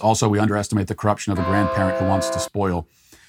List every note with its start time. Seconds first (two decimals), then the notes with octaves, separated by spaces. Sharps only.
1.37 E4 C5